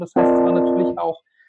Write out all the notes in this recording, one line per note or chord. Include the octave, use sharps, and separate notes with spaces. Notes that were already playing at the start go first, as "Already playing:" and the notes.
C4 F4 A#4 D5 D#5 A5